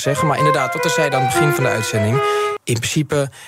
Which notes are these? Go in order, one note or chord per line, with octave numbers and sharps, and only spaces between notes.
D#5
C5
C5
F5
B4
G5
F4
B4
E5
G#4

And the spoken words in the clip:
zeggen. Maar inderdaad, wat er zei aan het begin van de uitzending, in principe